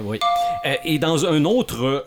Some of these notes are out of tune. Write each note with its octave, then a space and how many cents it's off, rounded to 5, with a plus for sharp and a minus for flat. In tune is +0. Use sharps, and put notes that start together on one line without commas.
F5 +0 D6 +0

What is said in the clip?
oui. Euh, et dans un autre